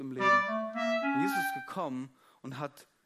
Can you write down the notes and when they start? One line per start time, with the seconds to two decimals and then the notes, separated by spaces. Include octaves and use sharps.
0.20 G3 D5
0.48 A3
0.75 A#3 E5
1.02 C#4
1.31 G5